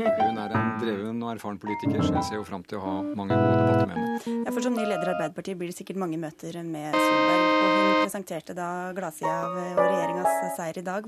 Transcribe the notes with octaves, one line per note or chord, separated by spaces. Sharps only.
E5
G5
A2
A#5 C7
G#2 C#3 A3 D4
E1 F#2 D3 D#3 C4 E6
G5 B5
D4
G#2 B2 E4 B4 E5 F#5
A#3 G#5
A#3
B3
D#5 F5
D#4 C5
C#5 A#5
D#6
C#4 B4 D5
A#5
E5 G#5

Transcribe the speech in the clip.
Hun er en dreven og erfaren politiker, så jeg ser jo fram til å ha mange gode debatter med henne. Ja, for Som ny leder i Arbeiderpartiet blir det sikkert mange møter med Solberg. Og hun presenterte da gladsida av og regjeringas seier i dag.